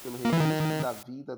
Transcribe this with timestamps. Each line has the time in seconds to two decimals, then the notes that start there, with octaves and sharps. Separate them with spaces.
0.25 A#3
0.33 E3
0.40 D#3